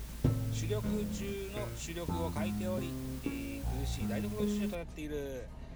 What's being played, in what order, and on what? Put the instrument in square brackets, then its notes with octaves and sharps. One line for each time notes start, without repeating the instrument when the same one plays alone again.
[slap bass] A2 C3 D#3 C4
F1 C3 G#3
A#2
[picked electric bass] F2
G#2
C3
C#4
A#1
G#2
G#3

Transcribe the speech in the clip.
主力中の主力を欠いており苦しい台所事情となっている